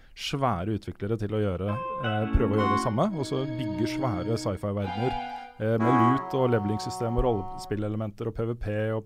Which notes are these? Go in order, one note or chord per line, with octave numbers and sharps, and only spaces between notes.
C5
E5 F#5
A3 C#4 E4
F#4 F#5 C6
B2 D#4 G#6 C#7
B3 F5 G5 G#5
C#4 E4 F#4 G#4
F#3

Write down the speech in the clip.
svære utviklere til å gjøre, eh, prøve å gjøre det samme. Og så bygge svære sci-fi-verdener eh, med loot og levelingssystem og rollespillelementer og PVP og